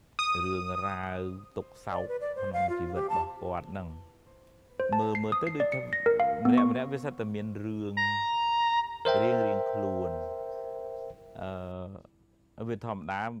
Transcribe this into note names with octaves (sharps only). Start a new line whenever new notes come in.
D#6
D5
B4
D5
C5
F5
F4
G4
A5
C5
A5
C7
D#6
C7
D5
C#7
A#6
A#4
F5
B3
C#6
A#5
A#4 C5 E5 G5